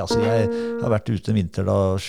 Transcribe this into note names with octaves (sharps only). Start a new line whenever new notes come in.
A#3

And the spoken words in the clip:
Altså, jeg har vært ute en vinter da,